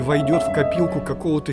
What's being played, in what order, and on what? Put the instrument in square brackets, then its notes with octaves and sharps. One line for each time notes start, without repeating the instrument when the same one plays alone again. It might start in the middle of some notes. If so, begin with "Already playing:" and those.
Already playing: [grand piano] E3 G#3 E5
E5
C#4
E5
G2
D#5
F#3 C#5